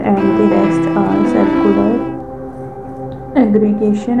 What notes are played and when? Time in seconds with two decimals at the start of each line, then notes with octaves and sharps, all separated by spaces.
0.17 G#2 E4
0.28 A2
0.51 F#3
0.63 E3
1.09 D3 E4
1.24 B3
1.39 D4
1.54 C#4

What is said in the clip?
and the rest are circular aggregation